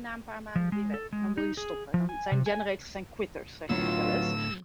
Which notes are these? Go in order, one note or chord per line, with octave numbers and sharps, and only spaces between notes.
F3
G#3
A4
G#3
D#4
G#4
F3
G#5
C3
G#5
A2 D3 F#3 B3 F4 E6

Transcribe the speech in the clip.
na een paar maanden weer weg. Dan wil je stoppen. Dan zijn generators zijn quitters, zeggen we wel eens. Mm.